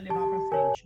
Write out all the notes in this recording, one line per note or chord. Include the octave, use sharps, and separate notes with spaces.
G4 A5
A#4 C#5 G#5